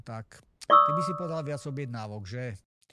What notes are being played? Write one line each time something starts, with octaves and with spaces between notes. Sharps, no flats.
D5 C#6 D#6 E6